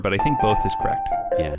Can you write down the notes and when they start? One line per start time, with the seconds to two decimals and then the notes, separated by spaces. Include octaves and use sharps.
0.19 A5
0.39 G5
0.50 A5
0.81 G5
1.12 F5
1.32 C5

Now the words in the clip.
but i think both is correct. Yeah.